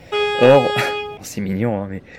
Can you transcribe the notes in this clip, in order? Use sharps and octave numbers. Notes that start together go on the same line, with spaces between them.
G#4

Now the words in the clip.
Or, c'est mignon, hein, mais